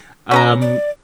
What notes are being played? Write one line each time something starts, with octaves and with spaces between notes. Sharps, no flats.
C#4 B4 A#5
D5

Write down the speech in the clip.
um,